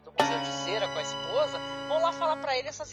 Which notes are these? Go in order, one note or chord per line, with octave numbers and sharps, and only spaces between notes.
C#3 C#4 D4 A#5 B5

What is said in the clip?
do Museu de Cera com a esposa vão lá falar pra ele essas